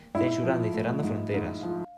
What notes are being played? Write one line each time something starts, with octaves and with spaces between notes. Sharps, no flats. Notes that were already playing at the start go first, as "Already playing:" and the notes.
G#2 E4
F3
A3
G#2
G#2
F3